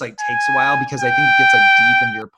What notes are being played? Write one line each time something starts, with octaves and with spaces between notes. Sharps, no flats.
G#5
G5